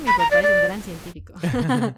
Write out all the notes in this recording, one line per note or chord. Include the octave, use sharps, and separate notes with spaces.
B5
A#5
D5
D5